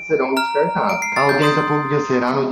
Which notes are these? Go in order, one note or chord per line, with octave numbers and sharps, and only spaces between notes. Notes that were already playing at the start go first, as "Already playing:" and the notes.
Already playing: D7
A#5 F6
D7
C7
A6
G6
C6 D#6 G6